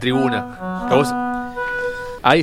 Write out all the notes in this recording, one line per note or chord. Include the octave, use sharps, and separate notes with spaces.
B3
F#3
B3
B4
B4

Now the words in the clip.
tribuna? Vos- ahí